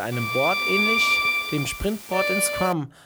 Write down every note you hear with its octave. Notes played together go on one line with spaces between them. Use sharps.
D6
D5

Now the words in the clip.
einem Board ähnlich dem Sprintboard in Scrum,